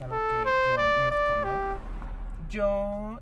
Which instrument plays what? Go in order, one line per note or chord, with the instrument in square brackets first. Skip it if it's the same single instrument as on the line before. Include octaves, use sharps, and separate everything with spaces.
[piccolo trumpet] A4
C5
D5
D5
G4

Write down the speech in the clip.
algo que yo no escondo. Yo